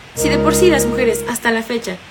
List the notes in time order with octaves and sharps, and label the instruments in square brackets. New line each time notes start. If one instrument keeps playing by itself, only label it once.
[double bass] C#2 D#4 [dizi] A#4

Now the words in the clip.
si de por sí las mujeres hasta la fecha